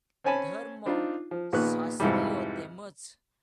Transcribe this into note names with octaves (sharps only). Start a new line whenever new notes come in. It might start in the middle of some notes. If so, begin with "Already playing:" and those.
C4 C#4 C#5 G#5 A5 B5
C4 D4 D#4 F4
F3
A#1 A#2 D#3 B3 C#6 F#6
F2 G#2 C3 E3 G3